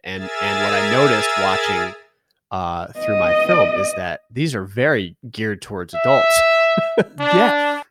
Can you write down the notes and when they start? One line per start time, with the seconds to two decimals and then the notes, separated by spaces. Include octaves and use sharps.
0.12 G#4 A#4 E5 G#5 E6 A6
3.00 D#5
5.95 E5
7.19 D4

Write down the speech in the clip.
And and what I noticed watching uh, through my film is that these are very geared towards adults. Yeah.